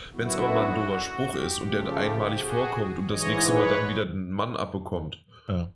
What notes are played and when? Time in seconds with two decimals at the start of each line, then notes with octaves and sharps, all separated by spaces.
0.13 F#2 D3 F#3 B3 E4 F#4
1.25 G4
1.62 C#3 F3 A3
2.35 F#4 G#4
3.09 G#2 E3 G#3 C#5 D#5
3.46 B4 C#5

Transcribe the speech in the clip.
Wenn es aber mal ein doofer Spruch ist und der einmalig vorkommt und das nächste Mal dann wieder einen Mann abbekommt, ja.